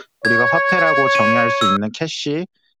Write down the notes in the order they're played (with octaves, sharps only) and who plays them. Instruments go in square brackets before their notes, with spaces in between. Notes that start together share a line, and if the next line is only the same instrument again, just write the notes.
[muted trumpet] C#5 [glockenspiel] G#6
[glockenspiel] G#6
D#7
E6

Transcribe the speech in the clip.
우리가 화폐라고 정의할 수 있는 cash의